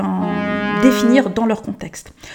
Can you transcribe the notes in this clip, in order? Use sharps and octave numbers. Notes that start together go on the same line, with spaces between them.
G#3